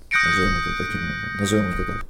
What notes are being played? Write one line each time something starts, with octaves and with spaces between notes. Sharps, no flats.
D#6 F#6 G6 A#6 C#7 D7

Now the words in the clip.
Назовем это таким, назовем это так.